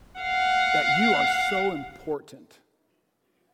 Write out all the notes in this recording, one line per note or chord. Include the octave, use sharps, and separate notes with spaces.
F5 F#5